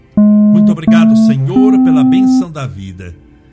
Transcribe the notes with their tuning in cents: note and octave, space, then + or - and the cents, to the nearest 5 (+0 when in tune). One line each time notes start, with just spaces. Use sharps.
G#3 +15
A3 +10
C4 -25